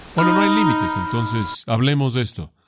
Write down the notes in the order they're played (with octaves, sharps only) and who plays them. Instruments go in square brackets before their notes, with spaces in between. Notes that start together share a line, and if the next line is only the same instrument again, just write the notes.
[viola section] D#4 [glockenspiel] B5 F6